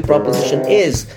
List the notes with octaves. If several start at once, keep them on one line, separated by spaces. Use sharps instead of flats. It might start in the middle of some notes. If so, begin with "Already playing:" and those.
G#2
B2
C3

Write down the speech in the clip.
proposition is.